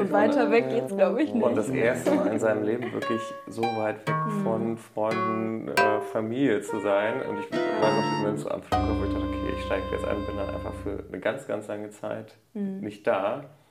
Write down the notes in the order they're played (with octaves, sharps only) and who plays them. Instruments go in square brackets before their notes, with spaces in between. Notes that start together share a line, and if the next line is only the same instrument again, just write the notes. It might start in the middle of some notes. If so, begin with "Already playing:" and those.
[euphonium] D4
C3
G3
G#2
E2
F#3
B2
[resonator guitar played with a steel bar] C#5
G5
D#3
F#3
[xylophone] G4 F5 B5 G6 D7
[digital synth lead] A#4
[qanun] D#4 F4 B4 [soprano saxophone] E5
[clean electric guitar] D3 A3 [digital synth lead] A4 [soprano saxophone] A#5
[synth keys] C2 F#2 [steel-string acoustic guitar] D4 [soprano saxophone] C5 [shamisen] D#5 F#5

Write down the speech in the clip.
und weiter weg geht's, glaube ich, nicht. Und das erste Mal in seinem Leben wirklich so weit weg von Freunden, äh, Familie zu sein. Und ich weiß noch diesen Moment so am Flughafen, wo ich dachte, okay, ich steige jetzt ein, bin dann einfach für eine ganz, ganz lange Zeit nicht da.